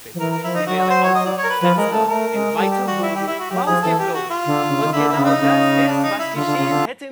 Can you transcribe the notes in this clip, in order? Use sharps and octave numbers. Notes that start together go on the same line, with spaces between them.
F3
E3 A#4
A#4
F3 E4
D#4
F#3 F#4
F#4
C5
C#5
D#5
D5
C#5
A#4
B4
F3 B4
G#3 A#4
A3 A4
A3 A#4
G#3
G3 A4
G4
F#4
E4
G4
E4
F#4
F#3 G4
F3 G#4
E3 A4
G4
F#4
F4
D3
C#3
D#3
D3 E4
E4
C#3
D#4
C#3
D4
D#4
E4
D3 F4
D3
C#3
D3